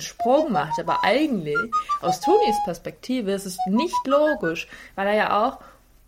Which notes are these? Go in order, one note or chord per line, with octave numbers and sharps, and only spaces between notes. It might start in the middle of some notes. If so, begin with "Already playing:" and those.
F5
D#5
F#5
A#5
B5
F6
D#6
D6
F#5
G#5
F#5
B5
B5
D#6
G#6
F#6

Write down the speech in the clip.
Sprung macht. Aber eigentlich, aus Tonys Perspektive, ist es nicht logisch, weil er ja auch